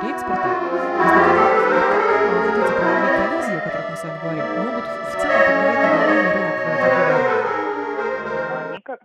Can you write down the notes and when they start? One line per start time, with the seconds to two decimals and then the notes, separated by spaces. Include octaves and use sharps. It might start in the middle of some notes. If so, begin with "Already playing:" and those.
Already playing: E4 F#4
0.08 B3
0.27 G3
0.32 E4
0.44 F#2 F4
0.63 C4
0.72 F4
0.80 G#3
0.98 F2 E4 F#4
1.16 C4 F4 G4
1.34 G3 G4 A4
1.48 C5
1.52 D#2 A4 B4
1.69 A#3 A#4 C5
1.81 G4
1.87 G3 G#4
1.98 A4
2.06 F#2 G#4 A#4
2.23 A3
2.42 F#3
2.59 B2 A#4 C5
2.77 E4
2.86 D#5
2.94 C4 E5
3.02 C#5 D#5
3.13 C3 D5 E5
3.31 B3
3.40 D#5 F5
3.49 G#3
3.67 G2 D5 E5
3.85 G2
4.03 F#3
4.22 G#2
4.39 A#3
4.56 G3
4.75 D2
4.93 D2
5.11 F#3
5.19 D5
5.28 A2 C#5 D#5
5.47 C#4
5.65 A3
5.82 G#2 E5
5.91 D#5
5.98 G#2 D5
6.06 C#5 D#5
6.18 F#3
6.36 B2
6.54 B2
6.71 C4
6.80 C5
6.89 C3 B4 C#5
7.07 B3 A#4 C5
7.25 G3 A4 B4
7.43 G#2 G#4 A#4
7.61 D4
7.79 A3
7.97 D2 A#4 C5
8.15 G#3
8.24 A#4 C5
8.33 E3
8.52 D3